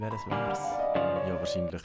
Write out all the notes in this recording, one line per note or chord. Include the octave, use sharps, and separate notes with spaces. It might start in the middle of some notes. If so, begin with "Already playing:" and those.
Already playing: A#5
B5
D3 G3 A#3 G#5
F#5
F5
D5
D#5
F#2 C#3 F3 D5
C#5
D5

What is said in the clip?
welches wäre es? Ja, wahrscheinlich